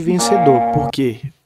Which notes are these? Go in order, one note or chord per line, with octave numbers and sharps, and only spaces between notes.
A#2 A#3 C#4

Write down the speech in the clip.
vencedor, porque